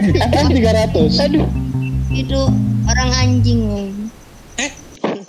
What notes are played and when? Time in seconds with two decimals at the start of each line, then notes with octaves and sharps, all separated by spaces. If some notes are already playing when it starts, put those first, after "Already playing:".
Already playing: G#3
0.09 F#1
0.26 F1
0.45 F2
0.64 F2
0.82 F1
1.00 C2 F#3 A#3
1.19 C3
1.38 C2
1.55 C3
1.74 C3
1.93 C2
2.10 C3
2.29 C2
2.47 A#2 G#3 C4
2.67 A#2
2.85 C2
3.03 C2
3.21 G#2
3.39 G#1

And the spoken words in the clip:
FM 300. Aduh, Itu orang anjing. Eh,